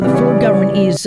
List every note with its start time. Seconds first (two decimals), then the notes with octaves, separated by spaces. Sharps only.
0.02 C#3 E3 G3 D5
0.15 C#5
0.27 D5
0.41 D5
0.53 C#5
0.71 D5